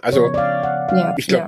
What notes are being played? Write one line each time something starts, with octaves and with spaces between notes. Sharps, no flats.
C#3 F3 B3 C#5
D5
F5
F#5
F5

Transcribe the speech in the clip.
Also ja, ich glaube, ja.